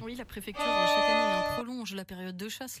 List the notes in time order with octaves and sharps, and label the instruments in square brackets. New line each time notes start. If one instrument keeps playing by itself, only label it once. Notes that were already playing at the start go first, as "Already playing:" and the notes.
[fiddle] D4 D#5